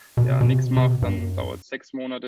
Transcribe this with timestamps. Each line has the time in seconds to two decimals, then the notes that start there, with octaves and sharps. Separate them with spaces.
0.17 B2
0.29 C3
0.41 B2
0.53 C3
0.65 B2
0.77 C3
0.88 B2
1.02 G2
1.13 F#2